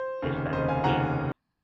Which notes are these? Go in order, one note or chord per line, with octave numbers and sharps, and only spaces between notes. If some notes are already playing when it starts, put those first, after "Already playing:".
Already playing: C5
F1 D#2 C#3
F1 D#2 C#3 C5 D#5
F5 G#5
F1 D#2 C#3 F#5 A#5